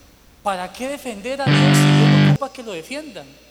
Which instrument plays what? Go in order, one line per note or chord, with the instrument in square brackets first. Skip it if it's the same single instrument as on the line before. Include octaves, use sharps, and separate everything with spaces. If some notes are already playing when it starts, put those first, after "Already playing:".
[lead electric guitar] D3 G3